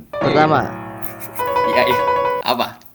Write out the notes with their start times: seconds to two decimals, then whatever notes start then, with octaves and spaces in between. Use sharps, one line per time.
0.13 D5
0.21 B1 A2 F#3 C#5
1.39 B4
1.47 C#5
1.56 B4
1.64 C#5
1.73 B4
1.82 C#5
1.91 B4
1.99 C#5
2.07 B4
2.16 C#5
2.25 B4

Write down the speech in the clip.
pertama. Iya iya. Apa?